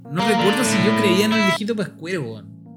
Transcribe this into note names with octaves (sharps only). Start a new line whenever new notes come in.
A#3
D3
A2
E4